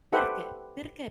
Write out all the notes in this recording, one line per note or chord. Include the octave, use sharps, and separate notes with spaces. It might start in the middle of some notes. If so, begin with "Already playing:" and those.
G4 A4 B4 C5 E5 F#5